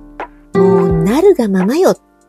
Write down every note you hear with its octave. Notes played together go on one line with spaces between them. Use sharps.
G4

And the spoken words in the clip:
もうなるがままよっ